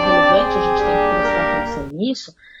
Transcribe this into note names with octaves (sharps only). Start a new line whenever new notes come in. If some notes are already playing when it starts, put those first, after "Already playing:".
Already playing: C4 D4 G4 D5
G#4
G3 A#3 D4 G4
A#3 A#4